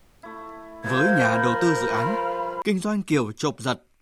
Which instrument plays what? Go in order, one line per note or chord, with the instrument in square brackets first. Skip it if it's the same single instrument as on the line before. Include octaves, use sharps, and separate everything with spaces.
[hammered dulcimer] A3 E4
[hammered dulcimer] F3 G3 G#3 [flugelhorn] A#4 [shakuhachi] C5 [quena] G#6
[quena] B5
[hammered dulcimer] B4 C5 [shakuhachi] F5